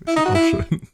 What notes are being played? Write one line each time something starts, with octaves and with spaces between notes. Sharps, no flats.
E4
D#4
F#4
E4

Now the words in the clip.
ist auch schön.